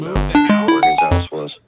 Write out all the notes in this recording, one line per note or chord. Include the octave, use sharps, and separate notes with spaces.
G1
D4
G#3
E4
F#5
G#5
F2